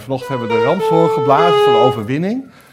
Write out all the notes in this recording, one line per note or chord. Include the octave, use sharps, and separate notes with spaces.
B4
A#4
A4
G#4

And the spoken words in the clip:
Vanochtend hebben we de ramshoorn geblazen van de overwinning.